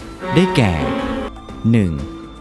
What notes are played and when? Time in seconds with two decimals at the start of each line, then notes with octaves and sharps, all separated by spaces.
0.21 F#3 G4 A#5
0.79 A3 A#3 C4 C#4 G#4 B4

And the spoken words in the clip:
ได้แก่ 1.